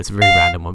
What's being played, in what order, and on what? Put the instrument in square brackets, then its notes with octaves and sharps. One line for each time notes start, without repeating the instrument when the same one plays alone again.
[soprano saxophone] F5